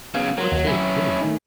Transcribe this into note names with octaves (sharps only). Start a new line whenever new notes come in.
B1 C#3 B3 F5
F#3 A#4 C6
D#2
F#3 C#4 E4
D#3 A3 D#4